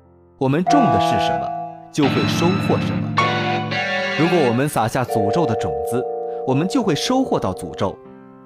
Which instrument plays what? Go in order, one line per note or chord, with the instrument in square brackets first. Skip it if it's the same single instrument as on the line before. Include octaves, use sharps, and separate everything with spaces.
[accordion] E3 [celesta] F5 F#5
[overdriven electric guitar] F#2 F3 [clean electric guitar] A2 D#3 D4 [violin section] E6
[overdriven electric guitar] G3 F4 [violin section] B4 F#5 [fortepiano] C#6
[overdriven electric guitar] G3 [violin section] C#5 F#5 F6
[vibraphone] A4 A#4 D5 F5 F#5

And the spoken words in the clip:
我们种的是什么，就会收获什么。如果我们撒下诅咒的种子，我们就会收获到诅咒；